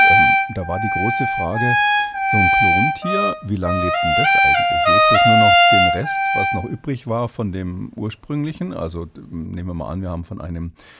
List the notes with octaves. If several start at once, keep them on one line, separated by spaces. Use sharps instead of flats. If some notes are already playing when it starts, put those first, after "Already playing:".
Already playing: G5
G5
G#5
G5
D#5
D#5
F5
G5
F5
D#5
F5
G5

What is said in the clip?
Ähm, da war die große Frage, so ein Klontier, wie lange lebt denn das eigentlich? Lebt es nur noch den Rest, was noch übrig war von dem ursprünglichen? Also nehmen wir mal an, wir haben von einem